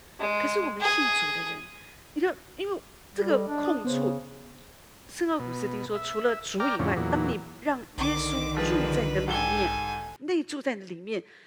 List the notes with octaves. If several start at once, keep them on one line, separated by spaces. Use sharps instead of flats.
G#3
G#4
G3
A4 D#5
D4
D#6
C#3 B3 C5 C#5
B2
E5
D5 G5 A#5 D6 F6
F2 A2 D3 C#4
E2 A#2 F#3
B1 D3 D#3 D6
F3 G3 G#4 B4
G#2 G4 A4 G#5 G7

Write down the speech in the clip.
可是我们信主的人，你要因为这个空处，圣奥古斯丁说，除了主以外，当你让耶稣住在你的里面。内住在你的里面，